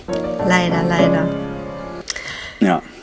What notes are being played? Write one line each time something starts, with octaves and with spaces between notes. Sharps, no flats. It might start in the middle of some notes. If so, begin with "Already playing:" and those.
F3 A#3 D#4 C#5
D5
B2 F#3 A3 D4
C#3 F#3 A3 D4
C#3 F3 G#3 C#4 D5